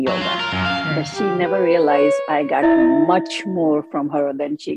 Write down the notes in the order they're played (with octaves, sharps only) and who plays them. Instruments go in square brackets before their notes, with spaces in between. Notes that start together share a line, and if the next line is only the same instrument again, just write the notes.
[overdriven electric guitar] F#3
F4
A#4
F#2
F5
[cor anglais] G4
B4
C#5
[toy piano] E4 D#5 E5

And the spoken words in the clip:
yoga. Very but she cool. never realized I got much more from her than she